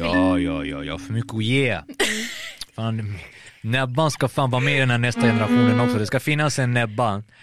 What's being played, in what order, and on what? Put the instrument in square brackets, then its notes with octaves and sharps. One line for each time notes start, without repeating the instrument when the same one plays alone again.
[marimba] C#4 A6
[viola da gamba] A#3 G#4
B3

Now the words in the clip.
Ja, ja, ja, jag har för mycket att ge. Fan, Nebban ska fan vara med i den här nästa generationen också. Det ska finnas en Nebban